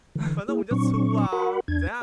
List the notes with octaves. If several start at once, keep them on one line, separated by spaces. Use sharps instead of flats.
D3 E3
A#3 E4 G#4
A#2 F#3 C4 D4 C#6
F#4 A#4 F#5 B5
E2 D4 G#6